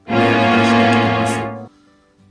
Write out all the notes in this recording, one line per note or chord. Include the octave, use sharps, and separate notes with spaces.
A2 A#3 B3 C#4 F4